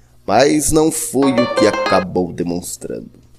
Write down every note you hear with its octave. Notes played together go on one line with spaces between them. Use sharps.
F#3
D5
C5
C5
G#4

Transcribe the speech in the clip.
Mas não foi o que acabou demonstrando.